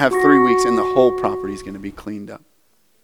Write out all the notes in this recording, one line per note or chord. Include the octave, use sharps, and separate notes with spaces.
F#4 C#6 A#6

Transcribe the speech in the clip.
have three weeks, and the whole property is gonna be cleaned up.